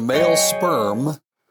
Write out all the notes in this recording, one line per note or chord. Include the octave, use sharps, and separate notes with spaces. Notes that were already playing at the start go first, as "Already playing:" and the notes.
F#3 G#4 C#5 D#5 G5